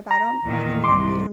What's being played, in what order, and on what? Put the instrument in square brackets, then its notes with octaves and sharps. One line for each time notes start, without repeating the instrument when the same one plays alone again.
[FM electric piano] A#5
[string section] E2 A#2 D#3
[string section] C2 G#2 [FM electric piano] C6 D6